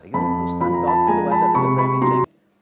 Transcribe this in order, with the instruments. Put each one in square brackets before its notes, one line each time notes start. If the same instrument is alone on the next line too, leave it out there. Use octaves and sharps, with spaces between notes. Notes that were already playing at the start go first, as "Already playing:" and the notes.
[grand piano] F2 A5 B5
F3 B5
A#5
A5 B5
G#3 G#5 A#5
A5 B5
C3 B5 C#6
B5 C#6
F#3 A#5 C6